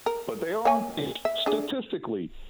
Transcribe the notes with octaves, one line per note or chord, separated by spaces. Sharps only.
A#4
A#3 C#5 G#5
E5
D4 G#4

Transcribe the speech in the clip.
but they are on pace statistically